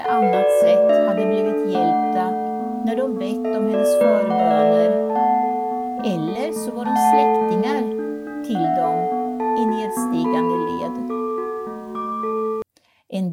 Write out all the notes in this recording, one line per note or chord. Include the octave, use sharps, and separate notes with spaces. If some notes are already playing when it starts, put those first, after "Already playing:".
A4 F#5
B4
F#4 D5
A3 D5
D4 E5
A4
D4
A3 F#5
A4
A3
B3
A4
B3
A4 E5
F#4 D5
A3 B4
A3 F#5
E5
D5
A4 E5
A3
A5
B3 F#5
A4
B3
A3
A4
A3
A3 A5
F#5
A5
A4
A3
A4
D4
D4
B3 F#5
E5
F#5
A4
B3
A4 A5
F#4
B3
A4 B5
F#4
B3
A4 D6
F#4
A3
A3 D6
A4